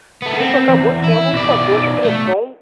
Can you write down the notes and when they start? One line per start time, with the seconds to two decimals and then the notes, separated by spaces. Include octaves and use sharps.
0.22 A3 B3
0.40 C4
0.69 E2
1.04 E4
1.33 B1 D5
2.05 A3